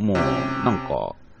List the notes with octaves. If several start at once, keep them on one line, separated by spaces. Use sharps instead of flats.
C3 C#4 G4